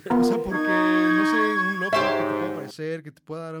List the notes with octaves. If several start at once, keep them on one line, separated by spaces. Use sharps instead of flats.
B3 F4 A#4
D#4 C#6 G#6
G#2 G4 C5 C#5 E5